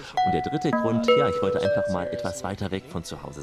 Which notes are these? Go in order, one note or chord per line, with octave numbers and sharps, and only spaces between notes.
F#5
A#3
B4
D5